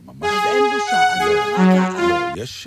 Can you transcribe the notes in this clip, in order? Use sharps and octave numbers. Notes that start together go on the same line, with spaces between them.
G#4
F#5
G#4
F#3
F4